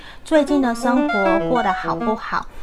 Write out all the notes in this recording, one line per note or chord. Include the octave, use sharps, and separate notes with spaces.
C#4
F#4
A#3
C4
D4
F5
E4
E3
F#5
F#5
E3
A#3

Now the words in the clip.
最近的生活过得好不好。